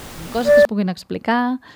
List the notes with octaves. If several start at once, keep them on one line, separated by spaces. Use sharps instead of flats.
D5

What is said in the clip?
Coses que es puguin explicar,